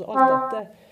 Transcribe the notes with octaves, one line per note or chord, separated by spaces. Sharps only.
C4